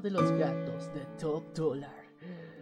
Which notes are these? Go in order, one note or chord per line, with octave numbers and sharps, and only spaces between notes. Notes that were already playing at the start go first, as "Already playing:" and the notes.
E3 C#4 D6